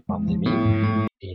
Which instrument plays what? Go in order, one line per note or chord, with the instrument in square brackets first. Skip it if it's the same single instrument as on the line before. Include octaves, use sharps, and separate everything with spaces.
[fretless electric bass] G#3
F3
[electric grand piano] A2 [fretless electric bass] B3
[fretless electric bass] G#2
[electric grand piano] A2 [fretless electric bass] G#3